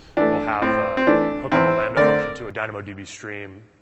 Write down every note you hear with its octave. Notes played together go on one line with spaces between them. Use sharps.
E3 A3 D4
A2 C4
C4
E3 A3 D4
E2 C4 E4
D3 A3 C4 A#4 D5